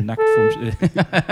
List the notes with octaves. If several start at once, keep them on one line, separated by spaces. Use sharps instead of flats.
A4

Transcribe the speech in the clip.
nackt vorm. Ich